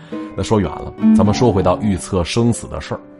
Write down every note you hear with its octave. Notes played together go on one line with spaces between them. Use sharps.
D#4 B4 C5
F#4
A3 D#4 F#4
F2 C#3 E3 B3 G5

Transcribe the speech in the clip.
那说远了，咱们说回到预测生死的事儿。